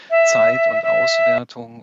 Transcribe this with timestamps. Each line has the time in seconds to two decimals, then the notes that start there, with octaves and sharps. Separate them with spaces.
0.11 E5
0.83 E5